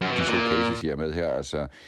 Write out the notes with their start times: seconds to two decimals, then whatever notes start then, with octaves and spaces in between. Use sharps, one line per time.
0.01 F#2
0.10 B2
0.19 E3
0.28 A#2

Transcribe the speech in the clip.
de to cases, I er med her, altså